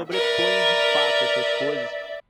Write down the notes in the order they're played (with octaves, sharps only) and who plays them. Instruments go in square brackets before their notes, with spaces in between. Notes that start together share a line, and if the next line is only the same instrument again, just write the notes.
[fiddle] A#4 B4 [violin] D5 E5